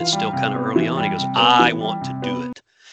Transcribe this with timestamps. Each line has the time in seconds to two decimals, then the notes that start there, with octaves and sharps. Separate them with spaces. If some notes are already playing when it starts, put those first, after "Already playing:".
Already playing: E3 F4 F5
0.12 G3
0.33 C3
0.55 B3
0.76 E3
0.97 G3
1.18 C3
1.38 B3
1.59 E3
1.81 G3
2.01 C3
2.22 B3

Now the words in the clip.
It's still kind of early on." He goes, "I want to do it,"